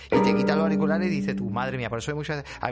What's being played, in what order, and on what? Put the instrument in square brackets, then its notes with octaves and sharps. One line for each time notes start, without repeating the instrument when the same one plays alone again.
[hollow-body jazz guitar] G3 D4 D#4 G#4 A#4 B4